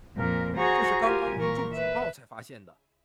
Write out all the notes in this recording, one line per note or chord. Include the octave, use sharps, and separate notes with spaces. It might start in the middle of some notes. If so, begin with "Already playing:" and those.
F2 A#2 A#4
F#4 G#4 C5 A#5 C#6
F4 G4 A#4 G#5
A#2 E3 A#4 C#6
B4 E5